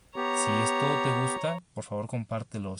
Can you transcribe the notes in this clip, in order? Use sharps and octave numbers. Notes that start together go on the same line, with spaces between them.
B3 G4 C#5 A#5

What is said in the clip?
Si esto te gusta, por favor compártelo.